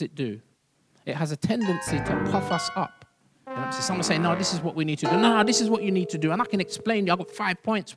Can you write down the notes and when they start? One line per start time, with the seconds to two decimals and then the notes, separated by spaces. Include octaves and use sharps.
1.61 C5 G#5 A#5
1.87 A1 A3 B3 D4 G5 A5
2.05 G2 A#2 D3 D#3 F#3 G3
2.32 B4 F#5
2.50 F5 C#6 F#6
3.47 C4
3.89 C2 G#3 D#4 F#4
4.25 E4 F4 C#5
5.05 A3 F4 G#4 A#4 F#5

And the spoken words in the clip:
it do? It has a tendency to puff us up. You know, someone say, no, this is what we need to do. No, this is what you need to do. And I can explain you. I've got five points